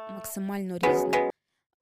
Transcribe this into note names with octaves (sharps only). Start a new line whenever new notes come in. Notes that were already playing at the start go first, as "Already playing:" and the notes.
Already playing: A3
F#3 G#3 B3 C#4 G#4
G#3 B3